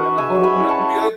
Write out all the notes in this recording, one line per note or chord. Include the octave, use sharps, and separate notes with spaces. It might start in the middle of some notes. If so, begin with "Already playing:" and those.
Already playing: D4 F#4 B4
G#3 E5 G#5
G#5 B5
C#4 E4
A5 C#6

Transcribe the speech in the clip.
lo mejor un video de